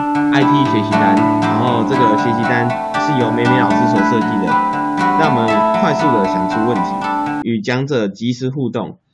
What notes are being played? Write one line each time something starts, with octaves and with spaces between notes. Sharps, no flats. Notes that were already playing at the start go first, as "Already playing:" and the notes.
Already playing: D4 A4
D3
A3 E4 G4
A2
F#3 A3 D4 F#4
A2
F#3 C4 G4 C5
G2
D3 G3 C4 E4
D3
A3 C4 F#4
A3
D4 G4 D5
B2
G3 D4
A3
E4 B4
F#3
C4 G4 B4
D3
G3 C4 F#4 B4
A3
E4 A4 E5
F#3
B3 D4 A4
A3
C4 F#4 C5
G3
D4 A4
D3